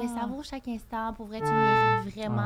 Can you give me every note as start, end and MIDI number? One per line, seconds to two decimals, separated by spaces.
1.40 1.98 69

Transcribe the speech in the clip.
Ben, ça vaut chaque instant. Pour vrai, tu le Ouais. mérites vraiment.